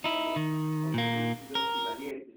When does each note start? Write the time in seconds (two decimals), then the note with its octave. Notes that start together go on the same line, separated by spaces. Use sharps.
0.04 D#4 E4
0.36 D#3
0.94 A#2 A#3
1.55 A#4